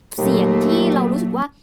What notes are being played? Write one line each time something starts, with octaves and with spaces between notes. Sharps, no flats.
D#2 A#2 F#3 A3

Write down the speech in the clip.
เสียงที่เรารู้สึกว่า